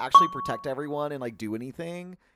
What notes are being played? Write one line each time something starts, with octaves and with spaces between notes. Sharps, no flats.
C#6